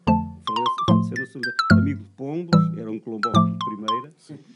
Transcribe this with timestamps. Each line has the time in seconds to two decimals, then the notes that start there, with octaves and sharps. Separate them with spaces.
0.07 F2 D3 F3 A3 A5
0.47 C6
0.56 A#5
0.66 C6
0.78 D6
0.88 A2 F3 A3 C6
1.16 A6
1.43 G6
1.59 E6
1.70 G2 F3 A3 F6
2.52 A2 E3 G3 E6
3.23 E6
3.34 A2 F3 A3 D6
3.61 C6
3.88 C6